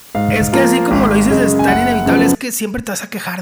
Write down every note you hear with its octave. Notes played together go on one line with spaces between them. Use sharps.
G#2 F5
F3 A#3 F4
G#1
F#2 C#3 G#3
G#5
F#1 F#5
F#2 C#3 F3 B3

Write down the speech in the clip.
es que así como lo dices estar inevitable, es que siempre te vas a quejar